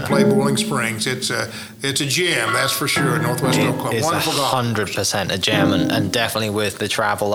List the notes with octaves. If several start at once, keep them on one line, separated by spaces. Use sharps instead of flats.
E3 G#3 A3 F4 G#4 D5
C#6 E6 F6 B6
D#3 F3 E6 G#6
C3 D#3 F3 B3 C4 D4
D3 E3 C4 D#4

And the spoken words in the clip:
play Boiling Springs. It's a it's a gym, that's for sure. Northwest It Oklahoma, is wonderful hundred percent a gem, and, and definitely with the travel